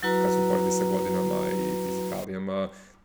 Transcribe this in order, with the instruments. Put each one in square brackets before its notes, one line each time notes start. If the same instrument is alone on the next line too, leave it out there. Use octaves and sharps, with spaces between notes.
[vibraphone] F#3 E4 F#4 B4 A#5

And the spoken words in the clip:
kad se uporedi sa godinama i fizikalijama